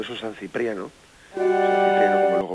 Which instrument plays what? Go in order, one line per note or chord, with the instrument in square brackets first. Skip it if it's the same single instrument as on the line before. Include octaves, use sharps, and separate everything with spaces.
[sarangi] G3 [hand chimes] F#4 D#5 [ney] D5 [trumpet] F#5